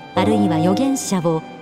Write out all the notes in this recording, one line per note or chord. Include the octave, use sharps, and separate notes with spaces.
G#2
G2
G#2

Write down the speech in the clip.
あるいは預言者を